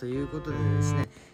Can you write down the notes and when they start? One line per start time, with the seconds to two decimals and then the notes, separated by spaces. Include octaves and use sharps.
0.15 G#1 F3
0.50 G#2 D3 D#3